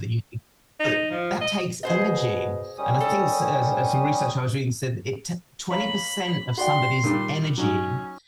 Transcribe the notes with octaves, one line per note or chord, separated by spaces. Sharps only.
D#4
F3
D#5
B2 G#4 C5 D#5
D#2 G3 C#4 D#6
A4
C#5 F5 A#5 B5
F#4 D5 G5 C6
A#2 D#3 G3
F#3 C#4 D#4